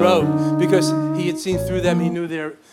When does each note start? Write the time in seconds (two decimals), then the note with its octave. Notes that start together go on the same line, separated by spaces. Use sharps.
0.21 D3 D#4
1.52 A1 C#5
1.86 F3 A#3